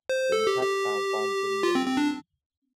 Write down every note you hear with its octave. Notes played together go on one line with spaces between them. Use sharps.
C5
A4
G4
G4
F4
C4
C4
D4